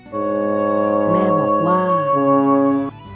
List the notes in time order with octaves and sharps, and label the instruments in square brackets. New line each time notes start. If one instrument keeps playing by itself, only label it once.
[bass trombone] G#2 [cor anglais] C#5
[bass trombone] C#3